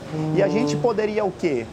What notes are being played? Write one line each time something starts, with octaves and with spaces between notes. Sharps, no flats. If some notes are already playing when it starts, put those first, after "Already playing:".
D#3
D3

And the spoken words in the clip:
E a gente poderia o quê?